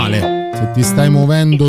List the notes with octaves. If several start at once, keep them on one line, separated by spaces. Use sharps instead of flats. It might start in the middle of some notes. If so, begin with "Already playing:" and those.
Already playing: F3
F4
A#2
G3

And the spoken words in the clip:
male. Se ti stai muovendo,